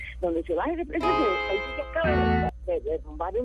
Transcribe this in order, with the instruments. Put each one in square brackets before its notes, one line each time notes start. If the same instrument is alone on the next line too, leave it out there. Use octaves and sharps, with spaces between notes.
[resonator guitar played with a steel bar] E4 G#4 [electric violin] C5
[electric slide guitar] E2 A3 [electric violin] F#4